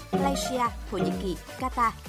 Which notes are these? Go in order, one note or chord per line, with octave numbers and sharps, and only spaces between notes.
F#2 D#3 F#3 F#5
F5
D#5
F5
F#5
F#2 D#3 F#3 F5